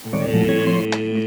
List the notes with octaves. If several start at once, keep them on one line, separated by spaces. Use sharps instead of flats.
D#3 G3 G#3 C4 C#5 D5
A#2 F3 F#3 G#3 A3
G3 C4 C#5 G#6
F3 C#5 C6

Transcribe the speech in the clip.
えー。